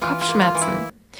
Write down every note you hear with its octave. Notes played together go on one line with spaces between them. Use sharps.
E3 F4
F4
A#3
F4
E3
E4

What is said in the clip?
Kopfschmerzen.